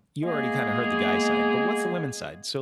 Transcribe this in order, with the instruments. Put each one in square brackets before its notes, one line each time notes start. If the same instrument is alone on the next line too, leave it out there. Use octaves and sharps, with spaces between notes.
[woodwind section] G#3 A#3 B3 G#4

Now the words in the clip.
you already kind of heard the guy side, but what's the women's side? So